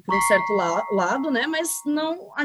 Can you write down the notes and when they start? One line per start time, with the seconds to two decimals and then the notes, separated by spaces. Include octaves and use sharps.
0.09 A#5 C#6 B6 C7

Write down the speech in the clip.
por um certo la lado, né? Mas não, a